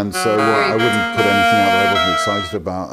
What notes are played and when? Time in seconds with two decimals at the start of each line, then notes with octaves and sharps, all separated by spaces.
0.14 F#3
0.38 C#3
0.79 A#3
1.18 A#3
1.95 E5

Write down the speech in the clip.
And so well, I wouldn't put anything out that I wasn't excited about.